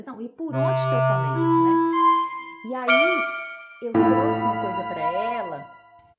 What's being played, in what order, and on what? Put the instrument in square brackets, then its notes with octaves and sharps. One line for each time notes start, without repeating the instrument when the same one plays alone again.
[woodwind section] C3
E4
C6
[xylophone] E5 D6 F6 C#7 D7 G7
[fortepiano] A2 [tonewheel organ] F5 B5